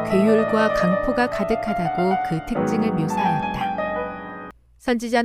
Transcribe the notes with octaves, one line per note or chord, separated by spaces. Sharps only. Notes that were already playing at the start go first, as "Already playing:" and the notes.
Already playing: A2 E3 A3 D#5 E5
E5
D5
D#5
D5
D#5
D5
D#5
D5
E5
F5
F5
F#5
F5
F#5
G#2 D#3 F#3 B3
A5
G#5
G5
G#5
G5
D#5
B4